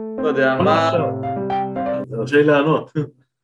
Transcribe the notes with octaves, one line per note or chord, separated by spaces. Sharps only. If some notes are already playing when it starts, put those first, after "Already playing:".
Already playing: A3
C4
A2
C3 F5
F5
G3
G5
C4 F5
D5